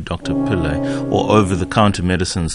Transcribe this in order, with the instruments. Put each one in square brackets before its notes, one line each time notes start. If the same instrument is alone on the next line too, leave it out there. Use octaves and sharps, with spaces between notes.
[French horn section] C3 D#3 C#4